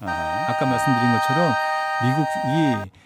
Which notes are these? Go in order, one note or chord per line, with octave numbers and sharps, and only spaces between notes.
D#5 G5 A#5